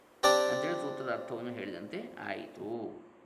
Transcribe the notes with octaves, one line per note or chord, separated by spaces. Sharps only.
C4 D4 G4 D5 A5 A#5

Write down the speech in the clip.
ಅಂಥೇಳಿ ಸೂತ್ರದ ಅರ್ಥವನ್ನು ಹೇಳಿದಂತೆ ಆಯಿತು.